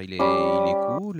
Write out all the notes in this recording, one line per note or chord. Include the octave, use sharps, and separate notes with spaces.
G3 C#4 G5 D6